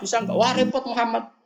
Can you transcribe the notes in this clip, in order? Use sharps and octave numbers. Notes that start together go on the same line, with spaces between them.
B2 F#3 A3
G#3 B3 D#4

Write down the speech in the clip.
Bisa enggak? Wah repot Muhammad.